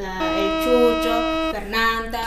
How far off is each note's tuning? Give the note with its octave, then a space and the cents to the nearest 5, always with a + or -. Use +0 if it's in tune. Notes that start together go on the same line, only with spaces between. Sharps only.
E4 -45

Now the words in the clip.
el Chucho, Fernanda.